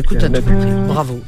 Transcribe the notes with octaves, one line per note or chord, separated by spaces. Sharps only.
A#1
A#2 G3